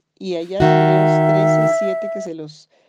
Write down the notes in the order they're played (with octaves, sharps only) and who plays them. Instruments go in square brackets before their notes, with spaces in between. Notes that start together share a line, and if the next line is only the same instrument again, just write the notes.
[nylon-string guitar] D#3 F#4 [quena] E5